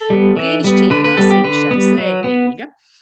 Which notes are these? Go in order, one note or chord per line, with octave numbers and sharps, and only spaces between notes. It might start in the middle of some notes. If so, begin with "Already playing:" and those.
Already playing: A4
G3 B3
E3
G3 B3
D3 B4
B4
G3 B3 A4
G4
D3 B4
G3 B3
F#3
B3